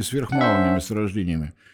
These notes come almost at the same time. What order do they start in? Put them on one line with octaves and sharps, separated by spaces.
F#5 D4 C#4 E5 C5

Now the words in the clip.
сверхмалыми месторождениями,